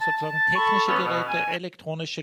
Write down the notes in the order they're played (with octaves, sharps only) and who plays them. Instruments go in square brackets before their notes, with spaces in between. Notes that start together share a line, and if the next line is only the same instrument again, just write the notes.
[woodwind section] A5
A4 A5 B5 C#6
E3 A3 B3 C#4
B2
G#5